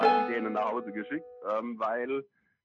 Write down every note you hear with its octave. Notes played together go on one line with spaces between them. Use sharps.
B3 A4 G#5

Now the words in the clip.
hat die Dänen nach Hause geschickt, ähm, weil